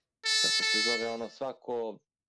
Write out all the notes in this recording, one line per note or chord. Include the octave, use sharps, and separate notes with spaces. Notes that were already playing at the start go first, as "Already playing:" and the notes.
A4
A4